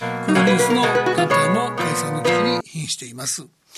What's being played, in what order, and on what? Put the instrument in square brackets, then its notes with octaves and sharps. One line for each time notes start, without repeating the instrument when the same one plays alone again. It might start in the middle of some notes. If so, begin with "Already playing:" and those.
Already playing: [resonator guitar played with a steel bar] B2 F#3 A#3
D#4
B2 F#3 A#3 C#4
B4
B4
A#4
B2 G#3 B3 A#4
B4
F#4
F4
B2 G#3 B3 C#5
A#2 F3 B3
A#2 F3 B3 B4